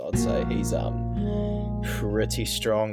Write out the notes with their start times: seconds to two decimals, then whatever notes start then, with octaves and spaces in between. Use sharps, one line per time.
0.13 A#1 F3 A#3 F#4
1.17 G#3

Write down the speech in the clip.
I'd say he's um pretty strong.